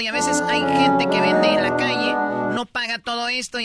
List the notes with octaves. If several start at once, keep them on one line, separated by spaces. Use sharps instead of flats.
F2 D4
F2 D4
C#3 C#4
F#3
G#3 D4
E2 D#4
B2 D4
B3 D4
G#3 D4
B2 D4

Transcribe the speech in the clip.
Y a veces hay gente que vende en la calle no paga todo esto y